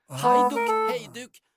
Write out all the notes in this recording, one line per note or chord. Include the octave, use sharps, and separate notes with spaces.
B3
A#4
A4